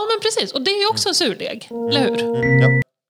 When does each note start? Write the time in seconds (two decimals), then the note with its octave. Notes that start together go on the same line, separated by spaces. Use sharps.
1.71 A#3
2.43 C3 B6